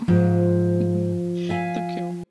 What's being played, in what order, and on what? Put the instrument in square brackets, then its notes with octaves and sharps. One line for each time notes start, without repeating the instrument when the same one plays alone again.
[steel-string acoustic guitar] G#2 [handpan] F3 F4
[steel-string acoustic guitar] E5 F5 G#5